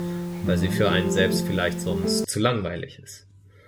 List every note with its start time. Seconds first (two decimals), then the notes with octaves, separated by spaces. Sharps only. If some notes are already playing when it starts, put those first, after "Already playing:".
Already playing: F3
0.47 F3
0.61 F3
0.76 G3
0.90 F3
1.04 G3
1.18 A3
1.33 F3
1.89 G3
2.04 A3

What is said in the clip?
Weil mhm. sie für einen selbst vielleicht sonst zu langweilig ist.